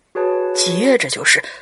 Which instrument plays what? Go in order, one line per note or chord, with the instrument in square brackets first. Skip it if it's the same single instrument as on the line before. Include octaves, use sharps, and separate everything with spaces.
[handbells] F#4 G#4 B4 C#5 A5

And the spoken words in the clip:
接着就是